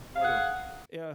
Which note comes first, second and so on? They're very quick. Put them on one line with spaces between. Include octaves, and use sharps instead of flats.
F5 G#4 F#5